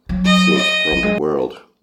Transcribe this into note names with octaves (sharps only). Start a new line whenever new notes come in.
F#3
D#5
D#5
F#3
G#3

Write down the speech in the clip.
it seems, from the world.